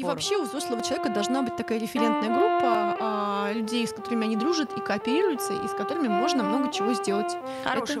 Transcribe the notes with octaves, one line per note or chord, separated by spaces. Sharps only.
G4
F4
D4
F4
G4
A4
A4
G4
G4
G4
A4
G4
F4
D4
G4
F4
C4